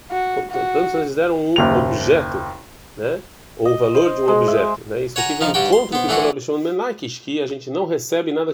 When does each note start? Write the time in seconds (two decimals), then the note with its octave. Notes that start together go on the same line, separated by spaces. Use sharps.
0.10 F#4
0.51 F#4
1.56 F#1 D#2 F7
3.65 D#5
3.95 C5
4.28 G#3
4.48 E5
5.16 C#5 F#5 G#5 A#5
5.41 D#3 F3 D#4
5.54 G2 G3 F#4 G5
5.73 C6
5.92 B3 C5
6.08 A2 E3 A3 D4 F#4